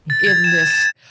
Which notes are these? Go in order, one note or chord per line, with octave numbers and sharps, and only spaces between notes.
A6
G#6
E7
E7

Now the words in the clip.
In this